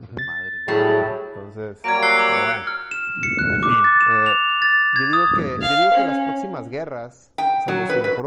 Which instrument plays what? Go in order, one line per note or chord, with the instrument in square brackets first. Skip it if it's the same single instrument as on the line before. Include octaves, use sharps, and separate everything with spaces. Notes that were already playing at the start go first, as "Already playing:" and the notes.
[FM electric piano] A6
[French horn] A2 [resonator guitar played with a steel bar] F#3 G3 [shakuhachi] G#4
[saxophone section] F#3 G3 A#3 [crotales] G#6 D7
[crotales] E6 F#6 C7
D6 C7 F#7
C#7
[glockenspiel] F6
E7
C#7
F#6
D6
A6
E7
F7
A6
G#6
D#6
[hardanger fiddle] F5
C#4
[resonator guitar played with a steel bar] G5
F#3
B4
B4